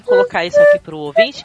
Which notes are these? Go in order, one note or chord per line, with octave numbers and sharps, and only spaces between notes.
B4
D5
E5